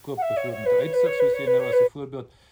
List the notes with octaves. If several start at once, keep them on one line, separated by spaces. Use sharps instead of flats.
F#5
E5
C#5
C#5
B4
C#5
B4
C#5
B4
C#5
B4
C#5
B4